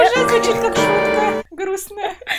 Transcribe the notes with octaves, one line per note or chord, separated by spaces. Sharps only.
F#2 E3 A#3 G4 D5
C2 D#3 G3 A3 A#4 B4 D5 B5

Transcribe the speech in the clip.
уже звучит как шутка грустная.